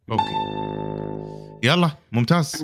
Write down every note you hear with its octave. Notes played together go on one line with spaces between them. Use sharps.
G#1 A5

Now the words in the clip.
Okay okay okay. يلا ممتاز.